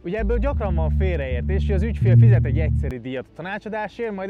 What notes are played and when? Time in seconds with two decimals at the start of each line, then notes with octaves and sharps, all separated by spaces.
0.19 A1
0.53 D2
1.31 D2
2.02 A#2
2.36 D2